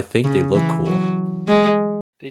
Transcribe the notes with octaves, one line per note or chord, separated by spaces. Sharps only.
C#3
E3
F#3
G#3